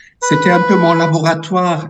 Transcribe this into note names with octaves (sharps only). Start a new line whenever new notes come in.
B4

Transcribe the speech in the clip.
C'était un peu mon laboratoire